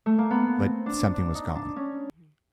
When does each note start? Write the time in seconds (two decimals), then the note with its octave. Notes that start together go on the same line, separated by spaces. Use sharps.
0.06 A3
0.18 A#3
0.31 B3
0.59 C4
0.86 D4
1.14 D4
1.35 D#4
1.55 D4
1.76 C#4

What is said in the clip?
but something was gone.